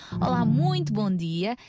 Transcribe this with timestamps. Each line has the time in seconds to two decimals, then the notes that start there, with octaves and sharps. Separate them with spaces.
0.12 A1 F3
0.21 F#3
0.29 F3
0.41 D3